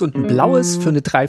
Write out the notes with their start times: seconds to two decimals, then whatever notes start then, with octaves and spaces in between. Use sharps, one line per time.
0.15 C#3
0.24 G#3
0.33 D#3
0.42 F3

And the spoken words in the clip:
und ein blaues, für eine drei